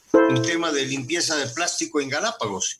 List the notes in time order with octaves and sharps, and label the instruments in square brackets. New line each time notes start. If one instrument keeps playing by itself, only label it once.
[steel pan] E4 A4 C5